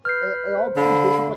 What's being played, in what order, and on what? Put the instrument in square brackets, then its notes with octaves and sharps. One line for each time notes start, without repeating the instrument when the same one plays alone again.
[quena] B4 [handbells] F6 G6 C7
[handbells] C5
[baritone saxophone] D3 [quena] F5 [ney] B5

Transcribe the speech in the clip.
é, é óbvio que eles deixam para